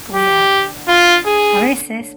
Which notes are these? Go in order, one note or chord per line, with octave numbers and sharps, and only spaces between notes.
G4
F4
G#4